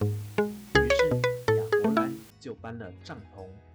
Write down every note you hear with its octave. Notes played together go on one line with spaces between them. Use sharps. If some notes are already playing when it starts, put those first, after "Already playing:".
G#2
G#3
C#2 G#4
C#5
B4
B2
B4
A2 A4
G#4
A3
E4